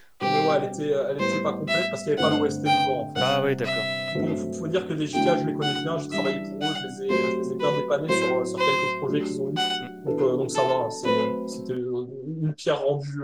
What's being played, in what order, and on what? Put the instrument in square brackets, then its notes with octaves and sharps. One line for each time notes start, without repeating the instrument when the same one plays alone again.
[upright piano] B2 G3 C4 [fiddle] G4
[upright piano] A2 G3 B3 [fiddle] C5
[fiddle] E5
[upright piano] G2 D3 A3 C4 [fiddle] F#5
[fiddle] G5
[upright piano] C3 G3 C4 [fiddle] F#5
[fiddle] E5
[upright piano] G2 F#3 A3 C4
[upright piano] D3 F#3 A3 E4 A4 [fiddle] G5
[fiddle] F#5
[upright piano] E3 G3 D4 [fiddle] E5
[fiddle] F#5
[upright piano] F#3 A3 C4 G4 [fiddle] C5
[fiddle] B4
[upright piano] A2 F#3 A3 C4 [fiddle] C5
[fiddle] C5
[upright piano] F#3 A3 D4 G4
[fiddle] F#5
[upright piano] E3 B3 D4 F#4 A4
[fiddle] A4
[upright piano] F#3 A3 C4 [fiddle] B4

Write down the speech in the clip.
Mais ouais, elle était, elle était pas complète parce qu'il n'y avait pas l'OST dedans, en fait. Ah oui, d'accord. Puis bon, faut, faut dire que les JK, je les connais bien, j'ai travaillé pour eux, je les ai, je les ai bien dépannés sur, sur quelques projets qu'ils ont eu. Mm. Donc, euh, donc ça va, c'est, c'était une pierre rendue.